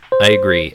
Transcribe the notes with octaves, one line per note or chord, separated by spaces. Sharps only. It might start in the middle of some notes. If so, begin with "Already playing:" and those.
C5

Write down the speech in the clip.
I agree.